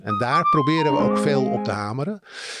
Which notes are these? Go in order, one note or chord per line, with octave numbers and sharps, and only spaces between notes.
D#6
D6
D6
C6
A#5
D4
G#3 C4 C6
D6
G5
F5
G#5